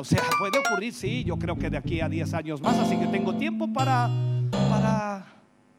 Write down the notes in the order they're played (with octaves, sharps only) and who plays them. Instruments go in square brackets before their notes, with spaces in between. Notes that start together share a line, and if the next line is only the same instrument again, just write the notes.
[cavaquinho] B4
D6
C#5
F5
[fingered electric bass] B2 D#3 F#3
E2 A2 E3
G1 G2 G#3 C#4
E1 F2 B2 D3
G2 D#3 C4
[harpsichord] B1 G2 F3 [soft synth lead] A3
[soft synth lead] B2 [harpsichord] D#4
[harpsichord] C#2 F#2 B2 [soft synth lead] G3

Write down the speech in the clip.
O sea, puede ocurrir, sí, yo creo que de aquí a 10 años más, así que tengo tiempo para, para